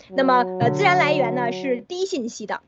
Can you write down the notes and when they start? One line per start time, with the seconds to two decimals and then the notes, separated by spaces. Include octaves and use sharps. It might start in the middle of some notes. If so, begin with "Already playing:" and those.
0.11 F#3
0.61 D3